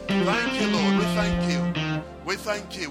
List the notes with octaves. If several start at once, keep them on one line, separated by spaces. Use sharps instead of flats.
G3
F3
A#3
C4
G#3
G3
F3
D#3